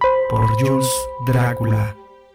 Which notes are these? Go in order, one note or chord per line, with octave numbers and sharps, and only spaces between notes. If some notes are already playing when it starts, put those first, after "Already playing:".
C5 B5